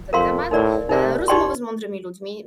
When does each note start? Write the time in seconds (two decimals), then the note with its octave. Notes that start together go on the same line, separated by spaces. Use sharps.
0.13 F2 A#4 F5 C6
0.51 A2 D#4 A#4 D5
0.89 C3 D#4 A#4 D5
1.28 D#4 G4 D5 G5 C6